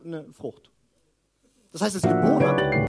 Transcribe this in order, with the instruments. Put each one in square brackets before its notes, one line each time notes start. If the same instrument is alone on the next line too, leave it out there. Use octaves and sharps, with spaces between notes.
[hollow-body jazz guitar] A2 F3 A#3 [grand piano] D4 F#4 [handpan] E5 F#5
[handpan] D3 D#4 E4 [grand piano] A3 C4 G4
[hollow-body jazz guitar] C#3 F#3 G#4 [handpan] B4 C#5 D5 [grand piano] G#6 D7
[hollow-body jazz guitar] C#2 [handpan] G4 D5 [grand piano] A6 F#7
[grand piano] D1 D#3 C7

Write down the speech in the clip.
eine Frucht. Das heißt, es gibt Monate